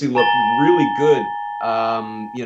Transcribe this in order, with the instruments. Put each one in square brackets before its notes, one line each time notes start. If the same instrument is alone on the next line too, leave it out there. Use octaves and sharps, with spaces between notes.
[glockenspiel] G#5 A#5 A6 G7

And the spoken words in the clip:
who look really good, um, you